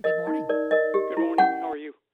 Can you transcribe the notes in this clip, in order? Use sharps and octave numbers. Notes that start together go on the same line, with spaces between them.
A#4 D#5
D#4
A#4 D5
A#4 D#5
G4
E4
C#4 F#5